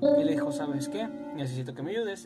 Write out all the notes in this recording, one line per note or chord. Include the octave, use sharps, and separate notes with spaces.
C#4 D4